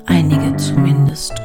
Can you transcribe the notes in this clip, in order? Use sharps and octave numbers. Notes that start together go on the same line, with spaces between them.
G2 C4
D3 C#4
G2
C#3 C#4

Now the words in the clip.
einige zumindest